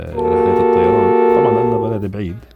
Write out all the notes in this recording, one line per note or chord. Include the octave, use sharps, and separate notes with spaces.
A#3 F#4 G4 A4 A#4